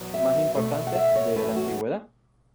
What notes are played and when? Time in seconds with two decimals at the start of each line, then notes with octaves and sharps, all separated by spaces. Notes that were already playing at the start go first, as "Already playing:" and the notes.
Already playing: E2 B2 F#3 B3
0.14 E5
0.55 E2 B2 A3
0.87 F#5
0.95 E5
1.16 C#5
1.36 F#2 E3 A3 B4
1.56 F#4